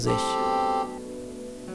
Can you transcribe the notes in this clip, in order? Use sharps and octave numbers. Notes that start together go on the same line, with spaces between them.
C4 G4 A4